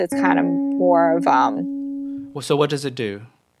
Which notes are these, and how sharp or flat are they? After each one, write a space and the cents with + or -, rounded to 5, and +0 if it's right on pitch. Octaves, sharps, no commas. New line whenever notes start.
C#4 +5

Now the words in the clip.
It's kind of more of um well, so what does it do?